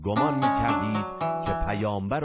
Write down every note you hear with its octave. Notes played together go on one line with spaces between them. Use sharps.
C#3 D4
G#3 C#4
F#3 D4
F#3
E3
E3